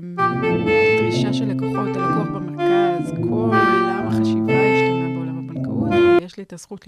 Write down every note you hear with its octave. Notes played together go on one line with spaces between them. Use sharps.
A#2 G4
C3
F2 A4
A2
G2
G2 A4
A2
A#2
C3
A4
G4
A4
G4
E3
D3
F4
D3
E3
A#2
A#2
A2
A#2 G4
A2
C3 A4
C3
A2
G2
G2 F4